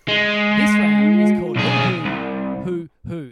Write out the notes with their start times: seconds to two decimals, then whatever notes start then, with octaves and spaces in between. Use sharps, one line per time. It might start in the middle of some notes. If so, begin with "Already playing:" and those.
0.08 G#3
1.56 B1 G#4
2.05 C2